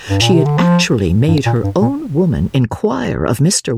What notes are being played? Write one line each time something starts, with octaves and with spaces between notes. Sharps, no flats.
G2
A#2
C3
D3
F3
G2
A#2
G2
A#2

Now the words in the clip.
she had actually made her own woman inquire of Mr.